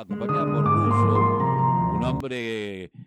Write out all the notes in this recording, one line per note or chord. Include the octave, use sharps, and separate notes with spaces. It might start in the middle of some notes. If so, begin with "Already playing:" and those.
G#3
D3 D#6
G#3
G#2 D6
A#3
C6
F3
C6
F3
C3 A#5
F3
D2
D2